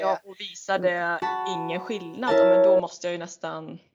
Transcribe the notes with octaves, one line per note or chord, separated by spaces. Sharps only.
F#4 A5 B5
E4 A#4 C#5 A5